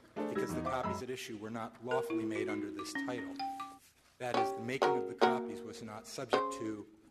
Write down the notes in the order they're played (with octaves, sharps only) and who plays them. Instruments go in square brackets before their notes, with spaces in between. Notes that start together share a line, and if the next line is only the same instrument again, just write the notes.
[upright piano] A3 D4 G#4 A4 C5
D#3 G3 E6 G#6 A#6
E2 D#4
C5 E5 F#5 D6
F#2 G#3 A#5 B5 E6
[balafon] A#4
E4
F#4
D#4
D6
C#4
C#4
G5
D6
[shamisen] C#4 G4
C#3 F#3 A#4
A#3 F#4 A#4
C#3 C5